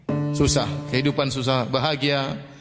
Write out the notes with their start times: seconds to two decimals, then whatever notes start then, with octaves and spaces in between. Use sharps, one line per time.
0.09 D3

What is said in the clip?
Susah, kehidupan susah, bahagia,